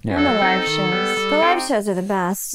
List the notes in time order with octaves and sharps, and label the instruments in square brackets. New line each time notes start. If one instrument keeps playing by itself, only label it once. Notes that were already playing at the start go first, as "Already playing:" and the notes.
[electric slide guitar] F#3 [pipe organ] A4
[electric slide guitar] C4 D#4
D#3
G3 B3
G3
C4 D#4 G4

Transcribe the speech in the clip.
yeah, And the live shows. The live shows are the best.